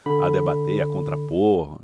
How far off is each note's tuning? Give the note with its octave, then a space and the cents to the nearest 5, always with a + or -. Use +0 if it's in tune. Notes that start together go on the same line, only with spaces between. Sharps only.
D3 +0 B5 +0